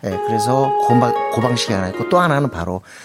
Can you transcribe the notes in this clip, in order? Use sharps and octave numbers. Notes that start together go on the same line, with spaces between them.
G#4
G#4
A#4
C#5
A#4
D#4
F4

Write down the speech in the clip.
네, 그래서 고방, 고방식이 하나 있고 또 하나는 바로